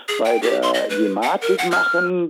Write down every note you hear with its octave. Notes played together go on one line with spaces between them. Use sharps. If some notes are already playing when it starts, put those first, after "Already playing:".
G#4
G5
G4
C6
D#5
B4
F#5
A#4
F#5
F6